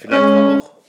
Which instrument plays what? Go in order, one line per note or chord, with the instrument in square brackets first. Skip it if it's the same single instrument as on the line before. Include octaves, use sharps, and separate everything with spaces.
[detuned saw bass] G#3 [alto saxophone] C#4